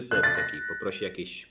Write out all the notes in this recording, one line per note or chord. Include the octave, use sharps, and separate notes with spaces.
F#6
A6
A#6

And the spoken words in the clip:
do tej apteki, poprosi jakieś